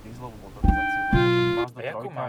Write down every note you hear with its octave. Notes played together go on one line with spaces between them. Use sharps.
D4 D#4 G5
B2 F#3 F4